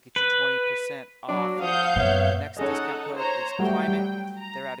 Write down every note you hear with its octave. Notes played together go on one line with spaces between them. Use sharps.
B4
F#3 D4
F3 F5 F#5 D#6 G6
F#2 A#2 B3 C#5 E5
C#4 D#4 G#4 A4 D#5 F#5
C5 C#5 A#5
F#3 G3 A3 F#4 G5
G3
A#5